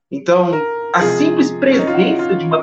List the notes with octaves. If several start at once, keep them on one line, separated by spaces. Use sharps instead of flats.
A#4
C3 F3 G#3 G#4
C#4
D#4
F4
F#4
F4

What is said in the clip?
Então, a simples presença de uma